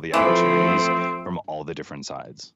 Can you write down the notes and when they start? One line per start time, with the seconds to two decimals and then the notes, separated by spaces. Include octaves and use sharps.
0.14 E3 F3 A3 C4